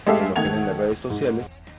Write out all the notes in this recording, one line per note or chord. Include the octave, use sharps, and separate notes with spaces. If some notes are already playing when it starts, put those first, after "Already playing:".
G#3 A3 G4 A4 E5 F5
D#3 A3 F#5 G#6 F7
G#2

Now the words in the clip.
en lo que leen las redes sociales